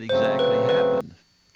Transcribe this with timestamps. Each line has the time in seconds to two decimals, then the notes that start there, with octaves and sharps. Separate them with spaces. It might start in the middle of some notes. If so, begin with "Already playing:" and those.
0.09 C#3 F#3 A3 C4 C5
0.39 B4
0.69 B4